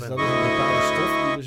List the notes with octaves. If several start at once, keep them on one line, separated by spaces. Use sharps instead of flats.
D2 E4 D#5 C#6